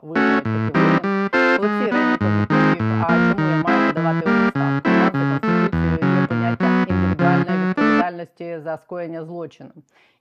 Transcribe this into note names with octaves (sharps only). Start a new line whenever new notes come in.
A3 C#4 F#4
A2
E3 G3 C4 D#4
G3
C4 F4 A4 C5
G#3
B3 D#4
G#2
D#3 G#3 C4
A2
F3 A#3
D#3
G#3 C4 E4
E3
G3 A#3
C#3
F#3 A3 C4 E4
C#3
F3 A3
E2
C#3 F#3
A#2
F#3 B3
F#2
C#3 F3
F#3
A3 D4